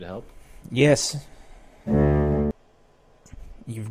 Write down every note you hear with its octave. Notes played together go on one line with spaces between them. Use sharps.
D2